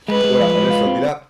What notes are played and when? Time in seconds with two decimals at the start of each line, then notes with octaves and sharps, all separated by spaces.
0.08 G#3 B4
0.24 G#3
0.40 F3
0.55 G#3
0.70 F4
0.86 C4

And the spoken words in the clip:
Ora, adesso al di là